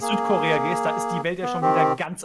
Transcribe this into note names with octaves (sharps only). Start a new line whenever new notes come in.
A#3 G#4
B3
D#3 C4 G4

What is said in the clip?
Südkorea gehst, da ist die Welt ja schon wieder ganz